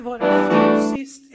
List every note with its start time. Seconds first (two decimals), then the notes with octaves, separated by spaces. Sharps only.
0.21 E3 G3 B3 D4
0.50 E3 A3 D4 F#4